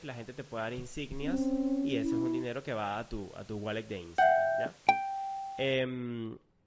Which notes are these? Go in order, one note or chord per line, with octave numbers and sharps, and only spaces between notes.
C4 C#4
E4
E5 F#5 G5 G6
G5